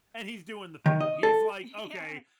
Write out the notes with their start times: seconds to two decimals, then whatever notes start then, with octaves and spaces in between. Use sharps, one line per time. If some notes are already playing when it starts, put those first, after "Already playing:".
0.86 D#3
1.00 D#5
1.23 A4